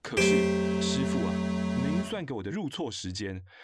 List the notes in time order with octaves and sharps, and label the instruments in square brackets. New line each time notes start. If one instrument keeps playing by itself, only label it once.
[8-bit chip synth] F2 F#3 A3 [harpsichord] G4 C5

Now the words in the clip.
可是师傅啊。您算给我的入错时间，